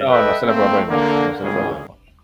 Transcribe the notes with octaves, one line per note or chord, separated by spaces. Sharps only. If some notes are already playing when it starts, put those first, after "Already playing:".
A4 B4 D#5 E5 G5
A3 A#3 C4
D3 A#3
G#1 C#2 C#3 G#4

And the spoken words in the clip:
No, no se le puede pedir mucho, no se le puede pedir mucho.